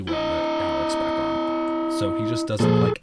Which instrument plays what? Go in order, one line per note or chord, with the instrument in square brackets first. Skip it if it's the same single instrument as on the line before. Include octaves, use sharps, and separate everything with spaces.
[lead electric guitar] E4 D#5
[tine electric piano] A#2 F3 [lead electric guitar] G#4 A4